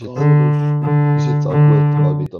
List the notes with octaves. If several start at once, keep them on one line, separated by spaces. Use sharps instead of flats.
D3
D3
D3